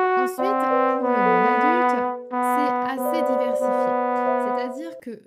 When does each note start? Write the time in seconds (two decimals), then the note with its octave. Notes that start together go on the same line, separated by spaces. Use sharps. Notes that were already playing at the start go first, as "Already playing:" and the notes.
Already playing: F#4
0.39 C4 D5 F#5
0.71 B4 D5
1.03 B3 C5
1.26 A4
1.36 B4
2.33 B3
2.97 B3 C5
3.05 D5
3.14 C5
3.21 D5
3.29 C5
3.37 D5
3.45 C5
3.53 D5
3.62 B3 C5
3.71 D5
3.79 C5
4.26 C5 E5